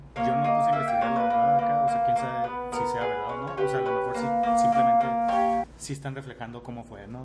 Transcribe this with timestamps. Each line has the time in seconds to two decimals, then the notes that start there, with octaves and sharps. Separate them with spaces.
0.16 A#3 C#5
0.44 A#3 D#5
0.72 A#3 E5
0.88 G5
1.01 A#3 C#5
1.16 B4
1.30 A#3
1.59 A#3
1.88 A#3
2.16 A#3
2.44 B3 B4
2.72 B3 A#4
3.01 G#4 B4
3.29 C#4
3.47 C#5
3.57 G4 B4
3.86 C#4 B4
4.14 A#3
4.43 A#3
4.72 A#3
5.00 A#3
5.28 G4 C#5